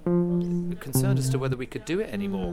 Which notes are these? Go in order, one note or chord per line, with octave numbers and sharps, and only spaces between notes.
F3
C3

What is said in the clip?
concerned as to whether we could do it anymore.